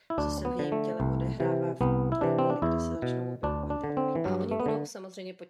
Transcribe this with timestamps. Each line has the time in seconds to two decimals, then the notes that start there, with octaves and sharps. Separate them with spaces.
0.10 E4
0.18 D2 D4
0.45 B3
0.59 D3
0.72 A3
1.00 C2
1.40 C3 E3
1.81 C2 B3
2.12 E4
2.21 C3 E3 D4
2.39 C4
2.50 D4
2.62 E2 E4
3.02 B2
3.43 D2 D4
3.70 D4
3.84 D3
3.97 C4
4.15 E3
4.25 G2 F#3
4.51 A3
4.60 B3
4.66 D3 A3